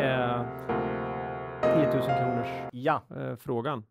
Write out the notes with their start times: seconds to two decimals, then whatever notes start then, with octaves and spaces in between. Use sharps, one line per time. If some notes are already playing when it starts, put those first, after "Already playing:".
Already playing: D2 C3 F3 A#3 D#5
0.69 D2 C3 F3 A#3
1.63 D2 C3 F3 A#3 D#5
2.09 F5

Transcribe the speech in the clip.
är 10 000 kronors Ja, eh, frågan.